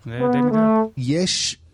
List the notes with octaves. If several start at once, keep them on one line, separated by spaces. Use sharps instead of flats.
B3
A3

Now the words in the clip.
זה די מדויק. יש